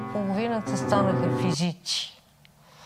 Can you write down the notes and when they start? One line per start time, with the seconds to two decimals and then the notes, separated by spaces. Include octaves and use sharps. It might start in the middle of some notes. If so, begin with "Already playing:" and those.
Already playing: A2 C3
0.66 A2 C3
0.80 G2 B2
0.95 A2 C3
1.10 B2 D3
1.24 B2 D3